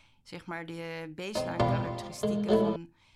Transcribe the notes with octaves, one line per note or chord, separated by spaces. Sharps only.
C4 D#4
C4 D4 F4 G4 A#5 B5
G#3
F#3 G#3 A3 E4